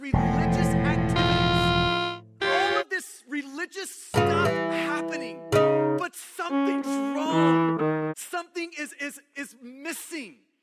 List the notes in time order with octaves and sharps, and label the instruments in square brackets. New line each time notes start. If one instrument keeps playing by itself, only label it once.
[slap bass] E1 [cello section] A2 F3
[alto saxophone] F4
[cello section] F4 C#5 [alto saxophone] G4
[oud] G2 C#3 F4
E3
C#3 D#4
[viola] C#4
C#4
E3
D#3